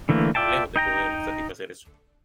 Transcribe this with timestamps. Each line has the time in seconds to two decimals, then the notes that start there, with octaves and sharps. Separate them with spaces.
0.09 D3 E3 A3 A#3
0.35 F4 D5 E5 G5 A5
0.76 D#4 G5 A#5